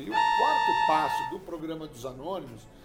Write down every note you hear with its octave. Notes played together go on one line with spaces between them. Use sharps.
A5 A#5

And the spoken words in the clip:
E o quarto passo do programa dos anônimos,